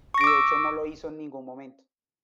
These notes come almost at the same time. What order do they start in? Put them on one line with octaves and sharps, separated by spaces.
C#6 A#6 D7 D6 E6